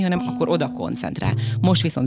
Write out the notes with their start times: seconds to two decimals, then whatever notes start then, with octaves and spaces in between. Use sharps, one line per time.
0.16 B3
1.24 A2 C3